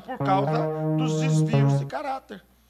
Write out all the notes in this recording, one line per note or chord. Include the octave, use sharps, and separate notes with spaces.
C#3
D#3
C#3